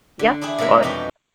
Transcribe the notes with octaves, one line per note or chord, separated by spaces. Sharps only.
D3
D4 E4 G4 G#4
C3 F#3 G#3 A#4 B4
F2 B2 D#4 G4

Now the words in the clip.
Yes, that's uh, fine.